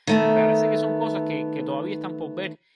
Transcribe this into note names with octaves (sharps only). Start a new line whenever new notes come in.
D#3 A3 B3